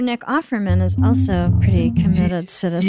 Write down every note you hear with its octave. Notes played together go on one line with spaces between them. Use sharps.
F#2
G2 C4
D1 F2
D#1 F2 A2 F3
A#3 B3
F1 E3 F3 A3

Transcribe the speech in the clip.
Nick Offerman is also a pretty committed citizen.